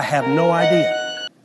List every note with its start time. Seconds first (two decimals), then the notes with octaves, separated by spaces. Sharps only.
0.20 A#4
0.56 D#5 F#5
0.91 F#6